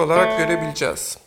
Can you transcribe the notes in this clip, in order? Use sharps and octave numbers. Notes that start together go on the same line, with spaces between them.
A3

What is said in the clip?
olarak görebileceğiz.